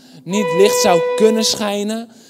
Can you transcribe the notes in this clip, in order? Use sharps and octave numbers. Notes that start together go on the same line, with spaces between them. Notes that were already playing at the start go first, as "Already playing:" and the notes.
B4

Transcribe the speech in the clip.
niet licht zou kunnen schijnen,